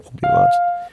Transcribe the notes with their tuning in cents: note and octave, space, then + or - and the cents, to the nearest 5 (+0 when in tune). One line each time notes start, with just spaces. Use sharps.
F5 +10